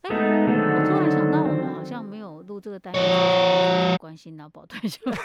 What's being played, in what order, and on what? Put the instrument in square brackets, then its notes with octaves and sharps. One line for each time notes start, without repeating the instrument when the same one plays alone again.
[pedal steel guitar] G#3 A3 B3 D#4
D3 D#3 F#3 C4 A4
C4
[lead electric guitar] F3 C#5